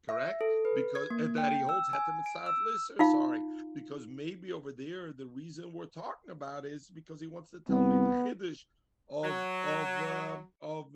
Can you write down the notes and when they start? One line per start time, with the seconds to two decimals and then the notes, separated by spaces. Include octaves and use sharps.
0.09 E5
0.41 A4
0.65 B4
0.95 G#6
1.10 A#3
1.38 G5
1.69 E6
1.93 G#5
2.26 D7
2.46 E6
2.99 D#4 F4 F5
7.69 C2 B3
9.24 F#3